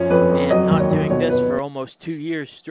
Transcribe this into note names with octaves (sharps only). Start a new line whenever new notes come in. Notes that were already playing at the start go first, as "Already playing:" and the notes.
Already playing: F#2 F3 C#4
F2 B4
F2
F#3 D#5
D#2
C#5
D#2
B2 C#5
B2 B4